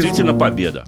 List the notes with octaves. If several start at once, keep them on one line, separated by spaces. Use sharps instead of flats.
F#3
A3
A#2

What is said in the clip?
действительно победа.